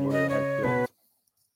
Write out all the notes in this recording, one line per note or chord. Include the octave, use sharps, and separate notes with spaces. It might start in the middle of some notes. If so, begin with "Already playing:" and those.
Already playing: C#3 C#4
D#5
C#5
B2 B3 B4